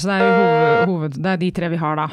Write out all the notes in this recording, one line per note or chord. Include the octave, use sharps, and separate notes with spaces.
A#4 F5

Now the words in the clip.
Så det er jo hoved, hoved, det er de tre vi har, da.